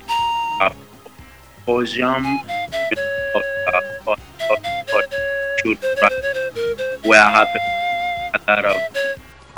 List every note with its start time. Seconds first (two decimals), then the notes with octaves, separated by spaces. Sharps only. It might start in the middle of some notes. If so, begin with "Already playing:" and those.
0.08 A#5
2.24 G#5
2.48 F5
2.72 E5
2.96 C#5
4.40 E5
4.64 F5
4.87 C#5
5.11 C#5
5.82 C5
5.96 C#5
6.09 C5
6.22 C#5
6.34 C5
6.55 A#4
6.78 C5
7.03 E5
7.26 F5
8.70 E5
8.94 C#5